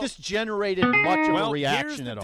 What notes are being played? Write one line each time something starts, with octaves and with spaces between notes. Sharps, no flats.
B3
G#4
D#4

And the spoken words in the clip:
this generated much of well, a reaction here's the at all.